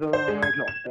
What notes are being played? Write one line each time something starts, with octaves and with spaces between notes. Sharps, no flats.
C5
G#3
G#6
E7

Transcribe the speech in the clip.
så är det klart, det